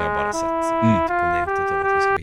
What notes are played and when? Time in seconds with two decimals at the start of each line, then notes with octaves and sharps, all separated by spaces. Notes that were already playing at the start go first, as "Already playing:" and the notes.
Already playing: G#3
0.34 E4
1.08 F4
1.46 G4
1.83 G4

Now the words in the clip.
har jag bara sett skit Mm. på nätet om att det ska vara